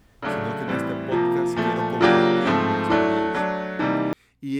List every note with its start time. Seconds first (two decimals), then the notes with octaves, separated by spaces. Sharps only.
0.22 C#3 F#3 A3 D4
0.68 A2 E3 G3 C4
1.12 C3 F3 A#3 F4
1.56 A#2 F3 A3
2.01 C#3 F#3 A#3 D4 F4 G4
2.46 G#2 F3 A3 C4
2.90 F#3 A3 D4 E4
3.35 F#3 A3 D4
3.79 C3 E3 G3 A#3 D#4